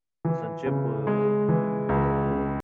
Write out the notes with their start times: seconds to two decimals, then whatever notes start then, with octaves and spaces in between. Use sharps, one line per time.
0.25 E3
0.66 C#3
1.07 G#3
1.48 E3
1.89 C#2
2.31 C#3